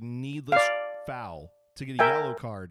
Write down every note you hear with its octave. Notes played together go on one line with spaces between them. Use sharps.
D5 F5
A#4 E5 G5 G#5